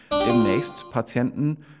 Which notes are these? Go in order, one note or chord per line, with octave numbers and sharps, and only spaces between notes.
D4
G4
F4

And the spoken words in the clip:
demnächst Patienten